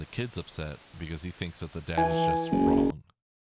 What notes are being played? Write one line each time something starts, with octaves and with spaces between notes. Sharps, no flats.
E3 G#5
F#1